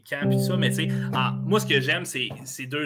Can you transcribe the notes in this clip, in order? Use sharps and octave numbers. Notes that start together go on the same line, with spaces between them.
C3 G3